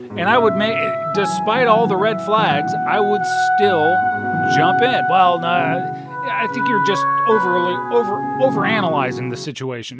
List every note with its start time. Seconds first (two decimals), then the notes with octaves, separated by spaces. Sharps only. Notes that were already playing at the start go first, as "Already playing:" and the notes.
Already playing: B2
0.10 G#2
0.21 B2
0.32 C#3 E5
1.14 E3 G#5
1.25 F#3
1.45 F#3
1.55 E3 F#5
1.66 F#3
1.76 E3
1.86 E3
1.96 E5
2.38 E3 F#5
2.51 E3
2.65 B2
3.20 F#5
3.61 G#2 F#5
4.02 B2 F#5
4.12 G#2
4.23 B2
4.33 E3
4.43 C#3
5.25 B2 F#5
5.55 C#3
5.66 E3
6.08 B4
6.49 C#3 B4
6.90 C#5
7.31 B2 B4
7.72 B2 G#4
8.13 C#3
8.23 B2
8.34 C#3
8.44 F#3
8.54 E3 F#4
8.65 C#3
8.75 B2